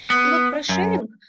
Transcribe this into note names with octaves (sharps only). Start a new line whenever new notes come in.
B3
F#2